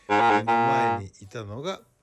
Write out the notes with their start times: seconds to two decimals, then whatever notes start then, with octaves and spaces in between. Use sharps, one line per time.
0.10 G#2
0.20 A#2
0.30 G#2
0.48 A#2